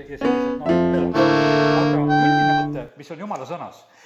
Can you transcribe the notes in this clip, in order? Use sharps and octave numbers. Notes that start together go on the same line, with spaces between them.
B3 C#4
F2 F3 E5
A2 D3 A3 A#3 E4 C5
G5